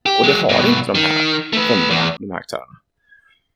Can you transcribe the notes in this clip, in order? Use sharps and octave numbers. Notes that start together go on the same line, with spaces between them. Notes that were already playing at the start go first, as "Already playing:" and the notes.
G4
F#3 G#3
G2 B2
D#3
A3 B4
E2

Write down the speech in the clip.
Och det har inte de här fonderna, de här aktörerna.